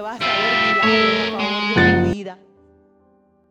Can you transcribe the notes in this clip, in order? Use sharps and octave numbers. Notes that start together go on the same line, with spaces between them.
G3 F4 E5
A3 A#4 C#5
G#3
F#1 F3 F#5 A6